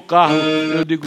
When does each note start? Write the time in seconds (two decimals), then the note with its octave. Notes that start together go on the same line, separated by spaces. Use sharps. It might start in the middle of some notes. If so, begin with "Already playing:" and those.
0.24 D#3 D#4 A#4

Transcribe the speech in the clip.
carro, eu digo,